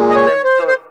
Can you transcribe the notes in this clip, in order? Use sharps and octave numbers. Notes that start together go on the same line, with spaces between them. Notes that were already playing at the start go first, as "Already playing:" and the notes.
Already playing: A#2 G#3
D#5
C#5
C5
C5